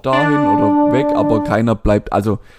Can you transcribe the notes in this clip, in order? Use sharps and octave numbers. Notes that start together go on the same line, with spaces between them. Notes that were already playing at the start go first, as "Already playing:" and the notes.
D4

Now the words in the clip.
dahin oder weg, aber keiner bleibt, also